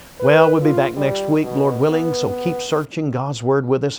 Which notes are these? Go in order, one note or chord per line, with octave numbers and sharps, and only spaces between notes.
B4
F4
G3
B2
B3
B3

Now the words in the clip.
Well, we'll be back next week, Lord willing, so keep searching God's Word with us